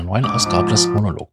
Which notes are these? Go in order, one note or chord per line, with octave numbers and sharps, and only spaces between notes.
G#2 D6
F3
F3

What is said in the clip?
neuen Ausgabe des Monolog